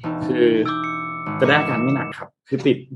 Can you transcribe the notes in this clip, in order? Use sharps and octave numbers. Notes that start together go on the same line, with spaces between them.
E1 D#4 A4
D6 E6 G6 D7
C#7
G#1
E3 A#4 D#5 D6 C#7 E7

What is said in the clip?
คือจะได้อาการไม่หนักครับ คือติด